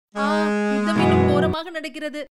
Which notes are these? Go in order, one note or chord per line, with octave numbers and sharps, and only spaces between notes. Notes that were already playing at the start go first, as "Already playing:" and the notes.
G#3
F#2 B2 E3 B3